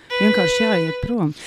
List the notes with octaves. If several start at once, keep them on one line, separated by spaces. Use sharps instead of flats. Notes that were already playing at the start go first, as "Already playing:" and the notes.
B4